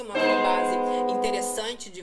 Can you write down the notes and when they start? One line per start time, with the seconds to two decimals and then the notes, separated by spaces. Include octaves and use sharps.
0.15 G#3 B3 D#4 C5